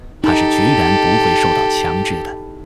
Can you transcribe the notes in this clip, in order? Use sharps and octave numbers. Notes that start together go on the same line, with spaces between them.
D#4 G4 A4